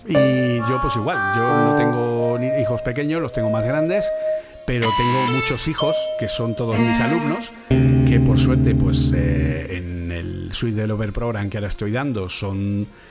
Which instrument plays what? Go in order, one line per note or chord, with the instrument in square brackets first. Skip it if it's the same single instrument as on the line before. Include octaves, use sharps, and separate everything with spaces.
[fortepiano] D5
[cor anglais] C#4
G4
[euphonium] D3
[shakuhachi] D#5
B4
D#5
D#5
[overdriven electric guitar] G#2 B5
A4
[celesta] D#5 G7
[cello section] A#3
[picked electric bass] D2 C3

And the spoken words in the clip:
Y yo, pues igual. Yo no tengo hijos pequeños, los tengo más grandes, pero tengo muchos hijos que son todos mis alumnos que por suerte, pues eh, en el Suite Developer Program que ahora estoy dando son